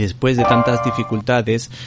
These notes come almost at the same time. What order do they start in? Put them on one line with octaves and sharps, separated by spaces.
G5 D5 D6 F5 C6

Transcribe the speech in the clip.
después de tantas dificultades